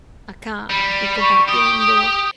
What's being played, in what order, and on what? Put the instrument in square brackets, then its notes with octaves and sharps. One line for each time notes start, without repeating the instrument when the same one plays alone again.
[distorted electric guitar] G3 [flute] B5
[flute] C#6
[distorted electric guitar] G4 [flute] D#6